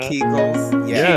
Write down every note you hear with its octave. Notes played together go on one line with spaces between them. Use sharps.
A#2 G#4
D#5
C#4
C#4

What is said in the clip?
Kegels. Yeah.